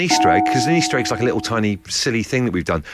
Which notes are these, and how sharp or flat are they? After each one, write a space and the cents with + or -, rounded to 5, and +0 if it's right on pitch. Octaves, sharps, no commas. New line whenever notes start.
D#4 +45 F#5 -10 A5 +40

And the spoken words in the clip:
Easter egg because an Easter egg's like a little tiny silly thing that we've done.